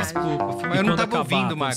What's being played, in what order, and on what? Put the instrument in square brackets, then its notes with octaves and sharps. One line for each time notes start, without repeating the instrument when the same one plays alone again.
[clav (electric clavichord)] D3 [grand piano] F4
[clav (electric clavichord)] G2
B3
G3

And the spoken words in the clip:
desculpa. Foi, E mas eu não tava acabar, ouvindo, Marcos.